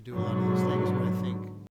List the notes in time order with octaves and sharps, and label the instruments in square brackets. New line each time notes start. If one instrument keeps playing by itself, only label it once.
[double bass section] G#2 B2 D3 F#3